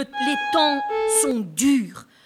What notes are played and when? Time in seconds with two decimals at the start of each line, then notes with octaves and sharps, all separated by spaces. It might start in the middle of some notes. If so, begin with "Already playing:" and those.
0.15 G#5
0.90 A4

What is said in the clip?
les temps sont durs.